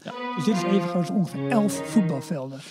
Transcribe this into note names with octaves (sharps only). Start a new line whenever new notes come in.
B3 B4
F3 F4
C#3 C#4
D#3 D#4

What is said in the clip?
Ja. Dus dit is even groot als ongeveer 11 voetbalvelden.